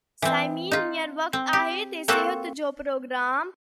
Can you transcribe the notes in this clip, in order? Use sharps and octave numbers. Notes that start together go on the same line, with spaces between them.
E3 C4
D#4 F4
C4
G4
A#3 C4 F4 F#4 A4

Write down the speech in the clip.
साइमीन वक़्तु आहे त सिहत जो प्रोग्राम